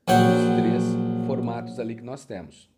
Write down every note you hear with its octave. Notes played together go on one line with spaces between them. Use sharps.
A#1 F#3 F#5 G5